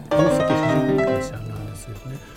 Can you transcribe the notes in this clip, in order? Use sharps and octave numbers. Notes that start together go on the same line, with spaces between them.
D#3 D5
C#5
C4 D5
D#5
D#3
E5
C3 D#5
G3
E5
C4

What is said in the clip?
業績非常にいい会社なんですよね。